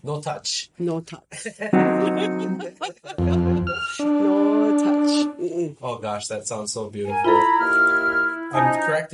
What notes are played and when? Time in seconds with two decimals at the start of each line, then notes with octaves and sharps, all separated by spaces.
1.73 F#3 C4 D#4 F#4
3.18 F2
3.67 F6
3.99 D4
7.06 A#4 G#5
7.25 E4 F4 A4 A#5 B5
7.59 D#2 A#3 F6
8.53 F3 D4 D#4 G#5 A5 D#6